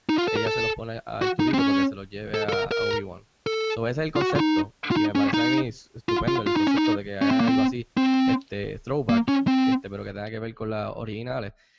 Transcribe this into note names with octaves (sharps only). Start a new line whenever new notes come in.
D#4
F4
A4
A#4
A4
F#4
D#4
C4
C#4
A4
A4
A#4
A#4
A4
F4
F#4
F4
D#4
F4
D#4
C#4
D#4
F4
F4
F4
D#4
C#4
D#4
C#4
C4
A#3
C4
C4
A#3
C#4
C4